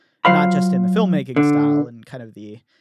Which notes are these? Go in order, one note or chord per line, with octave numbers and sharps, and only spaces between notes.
F#3 F4 C5 F5 B5
D3